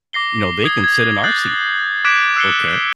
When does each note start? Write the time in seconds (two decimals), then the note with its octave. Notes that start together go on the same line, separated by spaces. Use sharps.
0.13 D6 A#6 C7 G7
0.64 D#6 G#6 C7
0.84 G#6
1.24 F#6 G6 A6 C7 F#7
2.05 D6 F#6 G#6 B6 D7 E7
2.36 E6 F#6 C7 C#7 G7